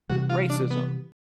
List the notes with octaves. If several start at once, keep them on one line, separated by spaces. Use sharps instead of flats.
C3 E3 G3 F#4
F4
D4
B3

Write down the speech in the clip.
racism